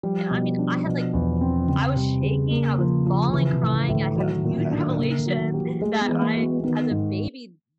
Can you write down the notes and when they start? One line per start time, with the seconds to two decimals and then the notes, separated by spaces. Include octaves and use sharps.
0.03 F3 G3
0.31 B2
0.58 D4
0.86 B2
1.13 E2
1.41 C4
1.68 C#3 C4
1.96 C3 G3
2.23 C#3 G#4
2.51 A#3
2.78 F3
3.06 F3
3.33 C#3 E3
3.54 C3
3.61 A2
3.74 C#3
3.89 A2
3.95 D3
4.16 D#3 F#3
4.36 D#3
4.43 A#2
4.57 D#3
4.71 D4
4.78 D#3
4.98 C#3 A#3
5.19 D3
5.26 F#3
5.40 D#3
5.54 G4
5.60 E3
5.81 G#3 A3
6.01 B3
6.09 E3
6.22 A#3
6.36 F#4
6.43 B3
6.64 D#3 B3
6.91 G#2